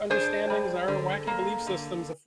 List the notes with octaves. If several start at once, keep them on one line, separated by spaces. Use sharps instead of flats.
D4 G#4 C5
G3
D3
A#3
D3